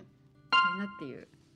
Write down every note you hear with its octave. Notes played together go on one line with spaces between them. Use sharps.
C6 F6